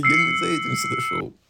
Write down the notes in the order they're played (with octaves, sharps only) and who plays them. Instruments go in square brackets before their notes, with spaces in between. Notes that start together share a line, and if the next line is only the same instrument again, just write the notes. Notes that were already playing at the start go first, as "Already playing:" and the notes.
[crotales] E6 C7 C#7